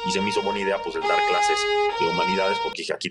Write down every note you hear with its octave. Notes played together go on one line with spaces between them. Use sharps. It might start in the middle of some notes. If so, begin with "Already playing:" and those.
Already playing: A#4
G#4
A#4